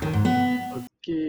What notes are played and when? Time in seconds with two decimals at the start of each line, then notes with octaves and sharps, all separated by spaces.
0.02 D#3
0.13 G#2
0.25 B3